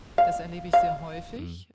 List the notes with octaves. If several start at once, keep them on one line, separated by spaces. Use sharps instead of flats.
F5
F5